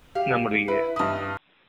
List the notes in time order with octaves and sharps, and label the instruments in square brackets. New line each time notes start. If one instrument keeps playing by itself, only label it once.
[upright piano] G4 [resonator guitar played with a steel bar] F5
[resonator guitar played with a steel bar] E4 [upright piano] B4
[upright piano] G2 D#6 [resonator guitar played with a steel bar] E4 D#5